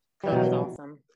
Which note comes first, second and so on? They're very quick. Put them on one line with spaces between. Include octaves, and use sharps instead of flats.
G3 E3 B2 F#3